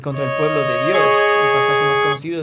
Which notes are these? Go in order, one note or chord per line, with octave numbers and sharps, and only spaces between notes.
C#5 D#5
G#4 C#6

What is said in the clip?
contra el pueblo de Dios. El pasaje más conocido